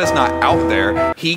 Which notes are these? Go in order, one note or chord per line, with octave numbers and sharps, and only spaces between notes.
E2 C3 E3 D#5
E2 C3 E3
C3 E5